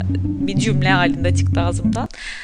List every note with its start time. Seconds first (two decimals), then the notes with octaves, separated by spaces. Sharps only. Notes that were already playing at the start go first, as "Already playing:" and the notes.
Already playing: F#2
0.09 C#4
0.24 F#1 D4
0.40 C#4
0.56 C#3 B3
0.88 C#3 C#4
1.05 C#4
1.21 F#2 C#4
1.53 G#1 C#4
1.84 A3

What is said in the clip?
bir cümle halinde çıktı ağzımdan.